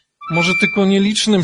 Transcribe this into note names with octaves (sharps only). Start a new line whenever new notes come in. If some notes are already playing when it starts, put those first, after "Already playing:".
D6
E6
D7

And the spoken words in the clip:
Może tylko nielicznym